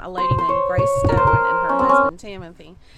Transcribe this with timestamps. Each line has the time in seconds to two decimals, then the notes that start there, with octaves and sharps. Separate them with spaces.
0.18 C5
0.38 C5
0.49 C#5
0.79 C#5
1.09 A#4
1.17 C5
1.27 A#4
1.69 C#4
1.79 C4
1.89 C#4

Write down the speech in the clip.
a lady named Grace Stoen and her husband Timothy.